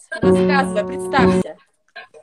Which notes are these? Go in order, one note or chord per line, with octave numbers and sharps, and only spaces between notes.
F#3
F#3